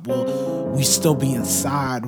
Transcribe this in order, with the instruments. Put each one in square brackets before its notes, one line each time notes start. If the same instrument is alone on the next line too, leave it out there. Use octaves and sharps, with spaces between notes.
[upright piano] G3 C4
C#3
E3
F#2
G3
C#3
E3
F#2
G2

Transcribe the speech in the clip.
Will we still be inside?